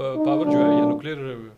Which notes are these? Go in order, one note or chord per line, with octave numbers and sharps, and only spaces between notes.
D#4
A#2 F#3 A3 D4